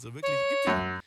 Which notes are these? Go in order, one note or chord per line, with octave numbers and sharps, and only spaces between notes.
C#5
F#2